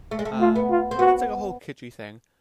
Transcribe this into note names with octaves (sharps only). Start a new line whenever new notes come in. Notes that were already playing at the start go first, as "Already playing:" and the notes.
A3
G#3
A3
F4
B3
F4
C4
B3 F#4